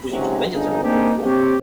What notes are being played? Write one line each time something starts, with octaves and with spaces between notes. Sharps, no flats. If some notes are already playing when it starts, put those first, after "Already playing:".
C#2 G#2 C3 F#3
G1 C#3 D4 D#4
A#3 C4 D4 D#4 G4 G#4
C4 G4 C#5